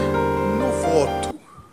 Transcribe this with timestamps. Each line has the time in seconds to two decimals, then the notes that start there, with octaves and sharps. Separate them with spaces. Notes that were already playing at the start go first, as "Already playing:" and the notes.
Already playing: E2 D3 G3 A#3 D4 C5
0.14 A#4
0.37 C5
0.60 D5
0.83 F5
1.07 G5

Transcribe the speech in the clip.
No voto,